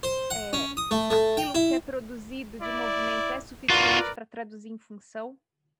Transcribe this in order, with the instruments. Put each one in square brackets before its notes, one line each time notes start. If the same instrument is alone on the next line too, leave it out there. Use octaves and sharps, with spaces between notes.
[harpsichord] C5
F#5
C#4
D#6
A3
A3
G5
E4
[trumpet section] E4 D5
[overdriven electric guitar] F4 F#4 [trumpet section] A#4 B4 D5